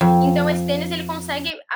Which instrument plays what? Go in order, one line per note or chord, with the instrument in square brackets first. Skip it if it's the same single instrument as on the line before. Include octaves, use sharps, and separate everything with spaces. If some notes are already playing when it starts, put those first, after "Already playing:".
[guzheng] F2